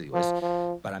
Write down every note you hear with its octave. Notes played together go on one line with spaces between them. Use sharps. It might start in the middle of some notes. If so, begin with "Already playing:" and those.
F3
F3